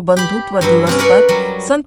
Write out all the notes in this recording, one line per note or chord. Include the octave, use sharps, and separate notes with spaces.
G4 B5
G2 F#3 E4
C3 C4 C#4
A#4 B4 C#5 D5 F#5 G#5
F#3 G3